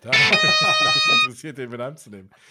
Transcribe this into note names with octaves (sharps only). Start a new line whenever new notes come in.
B3 A4
D#5